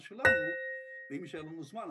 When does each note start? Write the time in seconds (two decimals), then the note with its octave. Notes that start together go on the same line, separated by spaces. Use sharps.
0.25 C5 A#6 E7